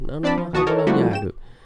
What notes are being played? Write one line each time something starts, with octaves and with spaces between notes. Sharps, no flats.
C4 D4 D5 A5 B5
F3
B1 D#3 F#4 A5 C#6 D#6
D#4 A4 A#4 C#5
F3 G3 A3 A#3 E4 F#4
C#3 G5 E7